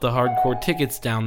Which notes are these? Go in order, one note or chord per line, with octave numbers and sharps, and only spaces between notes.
F5
F#5
D#5
G#5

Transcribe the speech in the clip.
the hardcore tickets down